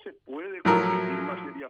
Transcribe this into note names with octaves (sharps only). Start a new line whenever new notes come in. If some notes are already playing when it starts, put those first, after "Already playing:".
A2 F3 F#3 A4 A#4